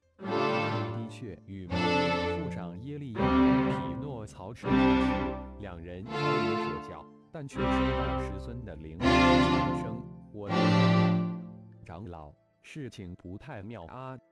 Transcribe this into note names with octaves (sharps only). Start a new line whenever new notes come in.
A2 G3 D4 F4 A4
F2 F3 D4 A4
D2 C3 G3
C2 C3 G3 D4
D3 A3 F4 A4
C2 C3 G3 C4
D2 C3 F3 D4 F4
A2 F3 D4 G4